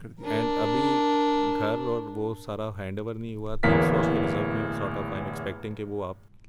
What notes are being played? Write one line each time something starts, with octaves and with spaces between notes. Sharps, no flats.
D4 A#4
D1 A1 E2 A#3 B6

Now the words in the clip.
کر دیا اینڈ ابھی گھر اور وہ سارا ہینڈ اوور نہیں ہوا تین سو آپ جی۔ کے ریزرو میں sort of I am expecting کہ وہ آپ